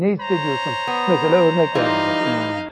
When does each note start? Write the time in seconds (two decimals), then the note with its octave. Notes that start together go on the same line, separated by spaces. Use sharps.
0.18 C5 C#5 A#5
0.87 B3
1.75 E3 G3 D#4 F4 F5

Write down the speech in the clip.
ne hissediyorsun? Mesela örnek ver bize. Ee,